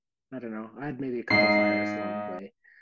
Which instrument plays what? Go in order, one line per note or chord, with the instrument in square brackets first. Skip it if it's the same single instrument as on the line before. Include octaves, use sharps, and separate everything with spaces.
[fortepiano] G#2 D#4 [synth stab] C7